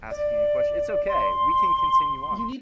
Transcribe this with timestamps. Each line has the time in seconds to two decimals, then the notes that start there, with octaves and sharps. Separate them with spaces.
0.11 D5
1.09 C6